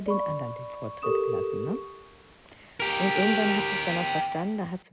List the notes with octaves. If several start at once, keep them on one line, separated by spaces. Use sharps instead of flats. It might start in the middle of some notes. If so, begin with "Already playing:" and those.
D5 B5 C#6
G4 A4 A#4 C#6 D#6 E7
G4 A#4